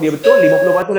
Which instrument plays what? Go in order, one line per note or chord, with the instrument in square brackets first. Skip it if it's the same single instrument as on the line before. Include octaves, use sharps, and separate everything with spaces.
[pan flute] C#5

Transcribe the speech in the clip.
dia betul, 50%